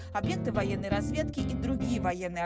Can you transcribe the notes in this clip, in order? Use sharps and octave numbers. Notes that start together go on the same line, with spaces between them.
A2 D#3 F#3
D#1 A2 C#3 B3
C#2 A2 D4
C#2 F#2 G#3 C4
C2 F2 G#3 C4